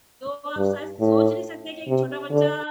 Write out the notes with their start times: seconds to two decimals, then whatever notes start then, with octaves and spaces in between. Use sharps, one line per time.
0.57 G2
1.00 A2
1.88 C3
2.31 D3